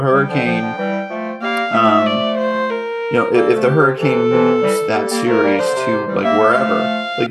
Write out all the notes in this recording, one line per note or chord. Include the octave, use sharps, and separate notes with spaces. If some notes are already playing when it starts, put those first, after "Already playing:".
E3 G3 G5
D3 F3
D3 F3
D3 F3
E3 G3
F3 A3
G3 A#3 F5
F3 A3 E5
D5
C5
A#4
G3 A#3 A4
F3 A3
G4
C3
C3 E3 A4
C3 E3
E3 G3
G3 A#3
G3 A#3
F3 A3 A#4
G3 A#3
D3 F3 C5
C3
C3
E3 G3
G3 A#3 E5
F3 A3
F3 A3 F5